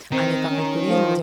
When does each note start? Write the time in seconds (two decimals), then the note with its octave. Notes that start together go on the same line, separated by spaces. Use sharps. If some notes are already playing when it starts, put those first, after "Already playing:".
0.12 D#3 C4
0.50 C#4
0.88 F3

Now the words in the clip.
а не как альтуризм, где